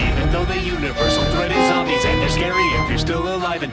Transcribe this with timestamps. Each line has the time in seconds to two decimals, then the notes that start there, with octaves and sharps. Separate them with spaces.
0.97 D5
1.51 C4 G#4
1.86 B4
2.52 C6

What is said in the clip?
Even though the universal threat is zombies, and they're scary, if you're still alive and